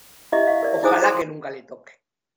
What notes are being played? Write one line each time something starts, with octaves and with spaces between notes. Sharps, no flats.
E4 G4 D#5 E5
F5
A#4 D5
D#4 E4 G#4 C5 G#5 D#6
C5 G5 C6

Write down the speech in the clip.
Ojalá que nunca le toque.